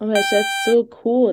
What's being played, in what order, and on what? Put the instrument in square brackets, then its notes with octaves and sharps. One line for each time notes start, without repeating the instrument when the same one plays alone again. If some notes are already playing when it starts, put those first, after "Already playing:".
[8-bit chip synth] G5